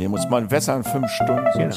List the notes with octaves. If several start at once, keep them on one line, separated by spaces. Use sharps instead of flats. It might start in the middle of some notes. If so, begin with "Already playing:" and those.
Already playing: C4
C3 F3 A3 C4 E5
A#2 G3 A#3
A#2 G3 A#3 F5
E5
A#2 G3 A#3 F5
E5
D5
E5
A#2 G3 A#3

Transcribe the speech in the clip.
Hier muss man wässern fünf Stunden, sonst genau.